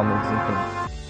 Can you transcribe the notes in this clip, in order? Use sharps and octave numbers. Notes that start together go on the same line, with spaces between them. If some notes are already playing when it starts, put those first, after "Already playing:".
Already playing: D#2 C#3 A3 C4 F4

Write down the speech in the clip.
o meu desempenho.